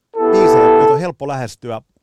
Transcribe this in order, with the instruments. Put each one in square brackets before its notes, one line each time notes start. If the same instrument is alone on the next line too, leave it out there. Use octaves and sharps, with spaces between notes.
[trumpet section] B3 E4 G4 A4